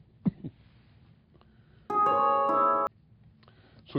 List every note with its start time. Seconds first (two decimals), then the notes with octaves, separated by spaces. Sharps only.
1.90 G#4
2.06 C#5
2.49 E4